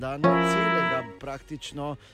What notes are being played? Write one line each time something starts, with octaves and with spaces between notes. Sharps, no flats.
F3 C#4 E4 A#4